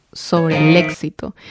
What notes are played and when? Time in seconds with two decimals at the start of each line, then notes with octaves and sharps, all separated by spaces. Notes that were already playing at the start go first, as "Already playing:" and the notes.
0.36 C#5
0.51 D#3 F3 D#4 F5
0.79 E5